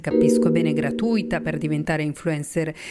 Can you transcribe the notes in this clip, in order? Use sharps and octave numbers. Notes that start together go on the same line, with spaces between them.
A#3 D#4 F#4 G4 A#4 B4